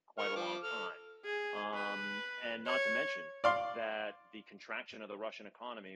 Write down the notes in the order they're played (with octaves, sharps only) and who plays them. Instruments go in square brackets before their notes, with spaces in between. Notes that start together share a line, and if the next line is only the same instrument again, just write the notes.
[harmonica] A#4 C#6 F6
F3 D6
A4 F6
[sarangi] G#4
B4
C#5
[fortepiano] D5 F5 C6